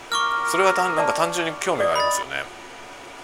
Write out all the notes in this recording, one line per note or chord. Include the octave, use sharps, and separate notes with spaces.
A#4 C#6 D6 F6
D5 A5
D5 D#5
B5 A6